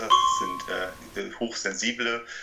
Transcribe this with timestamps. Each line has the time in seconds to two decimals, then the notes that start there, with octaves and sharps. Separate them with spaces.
0.10 C6 C#6